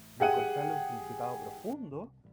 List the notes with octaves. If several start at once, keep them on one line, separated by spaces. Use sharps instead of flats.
G4 G#4 F#5 D#7